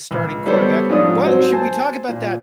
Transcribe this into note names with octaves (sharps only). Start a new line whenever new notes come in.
C#2
G3 B3 A4 C5 C#5
G#2 F3 C#4 D4 D#6
F#3 C4
C5 G#5 A5
A#2